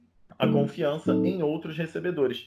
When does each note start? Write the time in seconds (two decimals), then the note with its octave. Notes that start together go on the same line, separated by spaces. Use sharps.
0.42 C#3 F#3 A3 D#4 A4
1.06 A2 F#3 C4 D#4 A4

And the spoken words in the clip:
a confiança em outros recebedores.